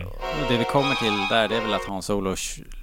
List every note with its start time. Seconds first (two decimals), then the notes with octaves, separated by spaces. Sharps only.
0.21 F#4 A#4 C5 E5
0.80 G5 G#5 B5 C#6 D#6 E6
1.48 F#4 A#4 C5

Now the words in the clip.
Och Det vi kommer till där, det är väl att Han Solo tj-